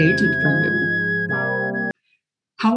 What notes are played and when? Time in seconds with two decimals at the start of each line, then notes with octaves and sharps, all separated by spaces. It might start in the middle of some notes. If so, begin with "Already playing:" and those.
Already playing: F2 C#3 G3 C4 E4 G#6
0.41 G#2 F3 G#3
1.29 C3 G3 A#3 G#6
1.74 G#6